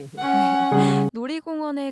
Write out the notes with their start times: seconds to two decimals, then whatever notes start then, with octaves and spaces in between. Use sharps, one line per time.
0.18 C#4 F#5
0.72 C#3 G3 G#4